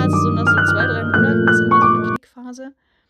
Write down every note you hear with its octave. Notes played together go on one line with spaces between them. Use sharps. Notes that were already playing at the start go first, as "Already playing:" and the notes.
Already playing: G2 D#3 F#3 D#6
D6
F6
F#6
F6
G6
A#2 F3 A3 F#6
F#6
C#6
D6